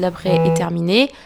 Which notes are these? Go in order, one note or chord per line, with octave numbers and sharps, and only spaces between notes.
E3